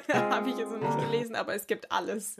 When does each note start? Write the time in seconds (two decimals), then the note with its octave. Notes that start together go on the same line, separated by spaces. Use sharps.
0.14 G#3 C4 F4
0.81 D3 G3 A#3 D4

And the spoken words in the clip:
habe ich jetzt noch nicht gelesen, aber es gibt alles.